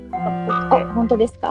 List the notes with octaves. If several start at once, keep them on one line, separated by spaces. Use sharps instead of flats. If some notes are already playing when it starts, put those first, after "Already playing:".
F3 F#5
C5 D6 D#6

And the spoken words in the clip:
たっぽくあて、、本当ですか？